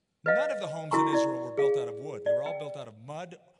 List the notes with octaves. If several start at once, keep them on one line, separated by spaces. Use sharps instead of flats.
B4 D#5 F5
E4 F#4 A#4 G#5 A#5 C#6
E4 D5
G#4 F5
D5
G5